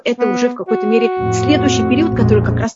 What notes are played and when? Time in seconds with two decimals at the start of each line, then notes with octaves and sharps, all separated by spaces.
0.19 B3
0.68 F#4
1.20 F2 A2
2.18 A#1 F2 G#3